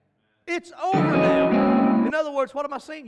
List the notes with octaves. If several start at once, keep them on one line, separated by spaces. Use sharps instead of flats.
D3 F3 F#3 D#4 E4
C#4 F#4 B4 D#5
G#3 A#3 C4 C#4 E4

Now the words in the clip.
It's over now. In other words, what am I saying?